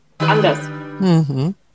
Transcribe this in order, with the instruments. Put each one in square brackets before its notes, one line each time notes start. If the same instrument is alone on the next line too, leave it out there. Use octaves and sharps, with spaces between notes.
[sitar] D3 G3 B4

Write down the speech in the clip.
anders. Mhm